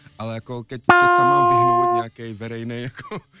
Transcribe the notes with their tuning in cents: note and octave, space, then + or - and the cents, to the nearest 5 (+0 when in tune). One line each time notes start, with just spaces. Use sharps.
F4 +20